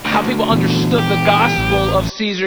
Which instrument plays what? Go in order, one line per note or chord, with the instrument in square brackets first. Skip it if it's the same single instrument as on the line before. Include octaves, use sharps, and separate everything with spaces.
[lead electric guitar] D2
[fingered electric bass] A#2 E3 B3
[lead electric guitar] G4
[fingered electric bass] A1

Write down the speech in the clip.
how people understood the gospel of Caesar